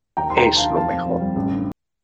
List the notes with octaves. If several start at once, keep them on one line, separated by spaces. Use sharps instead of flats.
D#2 G5 A#5
D#2 C6
G5 A#5
D#3
F5 A5
D#3
F2 F5 A5
F2
F2
G3
A1
D3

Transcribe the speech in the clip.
es lo mejor.